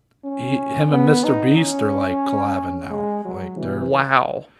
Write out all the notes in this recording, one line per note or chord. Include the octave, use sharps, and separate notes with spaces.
C#4
B3
D#4
C#4
G#3
F#3
E3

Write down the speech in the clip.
he, him and Mr. Beast are like collabing now. Like they're Wow.